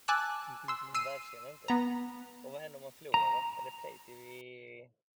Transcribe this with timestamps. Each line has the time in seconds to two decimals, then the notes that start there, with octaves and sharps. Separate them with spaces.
0.08 G#5 A5 D6 E6 F#6
0.68 C6 E6
0.95 E6 C7 D#7
1.68 B3 A#5
3.14 A#5